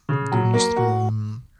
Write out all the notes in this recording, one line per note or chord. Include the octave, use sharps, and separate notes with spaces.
C#3
F#3
A#3
F#4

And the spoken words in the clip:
do Ministro da,